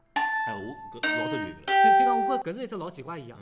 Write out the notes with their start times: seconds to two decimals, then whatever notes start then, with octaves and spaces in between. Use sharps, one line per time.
0.16 A5
1.03 D#4
1.68 G4